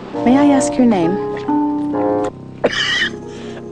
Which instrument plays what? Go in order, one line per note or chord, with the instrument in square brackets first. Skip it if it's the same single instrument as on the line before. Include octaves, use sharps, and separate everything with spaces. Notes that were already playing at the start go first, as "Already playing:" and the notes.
[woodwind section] A#2 [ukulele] D4
[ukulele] D4
G#4
D4
[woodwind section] G#2 [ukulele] F4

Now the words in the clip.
May I ask your name?